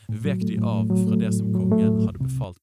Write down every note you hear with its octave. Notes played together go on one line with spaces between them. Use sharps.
A2
F#3
A3
A2
A2
F#3
A3
A2
A2
F#3
A3
A2
C2
C3